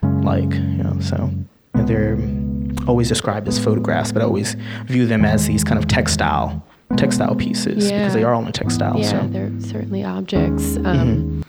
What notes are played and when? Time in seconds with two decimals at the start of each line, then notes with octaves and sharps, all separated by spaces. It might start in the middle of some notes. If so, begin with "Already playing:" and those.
0.02 F#2 C#3 G#3 C#4
1.74 C#2 B2 G#3 B3
3.47 A2 G#3 B3
5.19 E2 D#3 G#3
6.91 B2 G#3 B3
8.63 G#2 E3 B3
10.35 D#2 D#3 G#3 C#4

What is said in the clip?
like, you know. So, and they're always described as photographs, but I always view them as these kind of textile textile pieces yeah. because they are on a textile. Yeah, so. they're certainly objects, um,